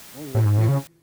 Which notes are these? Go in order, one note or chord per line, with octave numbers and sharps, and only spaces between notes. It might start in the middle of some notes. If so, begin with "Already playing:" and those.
A2
G#2
A2
C#3